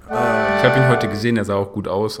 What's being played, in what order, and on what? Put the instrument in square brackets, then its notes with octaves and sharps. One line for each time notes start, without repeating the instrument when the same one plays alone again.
[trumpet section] G3 D5 F#5 [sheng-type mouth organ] A3